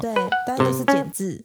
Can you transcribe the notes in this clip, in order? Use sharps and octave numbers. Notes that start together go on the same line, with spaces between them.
B4
F#5
C3
C#4